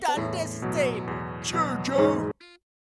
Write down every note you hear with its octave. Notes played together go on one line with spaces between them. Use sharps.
E2 A2
B2 F#3
E2
B2 F#3
E2 G#2